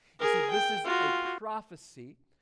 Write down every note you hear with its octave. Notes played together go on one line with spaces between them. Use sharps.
G#4 A#4
G5
F4 F#4